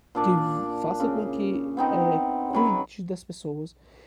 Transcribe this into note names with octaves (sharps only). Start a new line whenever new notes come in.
A#2 D4 D5
C#3
B3 C4 D#4
C#3 F#3 B5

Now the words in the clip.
que faça com que é, cuide das pessoas.